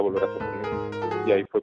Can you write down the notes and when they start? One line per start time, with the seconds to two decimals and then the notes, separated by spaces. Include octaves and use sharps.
0.09 G#2
0.16 A#4 C5
0.40 G#2 A4 B4
0.64 G#4 A#4
0.72 G#2
0.92 A#4
1.02 F3 A4
1.11 F#4 G#4